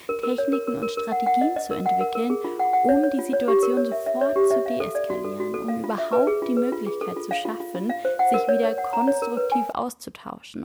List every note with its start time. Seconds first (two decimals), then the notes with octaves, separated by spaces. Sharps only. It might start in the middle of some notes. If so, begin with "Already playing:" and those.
0.09 A#4
0.23 A#4
0.38 C#5
0.53 A#4
0.67 A#4
0.83 A#4
0.97 A#4
1.12 F#5
1.26 F#5
1.41 D#5
1.56 D#5
1.71 A#4
1.86 F#5
2.01 A#4
2.15 A#4
2.30 G#4
2.45 F4
2.59 F#5
2.73 F#5
2.89 C#5
3.03 C#5
3.19 F4
3.33 C#5
3.48 G4
3.63 A#4
3.77 C#5
3.92 E5
4.06 E5
4.21 C#5
4.36 G4
4.51 E5
4.66 F5
4.80 A4
4.95 D5
5.10 F#4
5.24 A4
5.40 F#4
5.54 A4
5.68 F5
5.84 F4
5.98 E5
6.13 B4
6.27 G#4
6.42 F4
6.57 B4
6.72 F4
6.87 G#4
7.01 A4
7.16 F4
7.31 F5
7.45 F4
7.60 F4
7.75 F4
7.89 F5
8.05 C5
8.19 F#5
8.34 A#4
8.49 C#5
8.63 C#5
8.78 F#5
8.93 A#5
9.07 C#5
9.22 A#4
9.37 B4
9.52 G#5